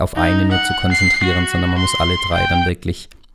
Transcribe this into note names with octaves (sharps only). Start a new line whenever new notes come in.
D#4
F#5
C7
F#4
C6
G5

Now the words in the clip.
auf eine nur zu konzentrieren, sondern man muss alle drei dann wirklich